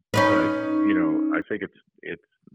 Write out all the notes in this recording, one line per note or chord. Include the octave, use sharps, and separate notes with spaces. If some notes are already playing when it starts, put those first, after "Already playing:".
C#4 D#4 B4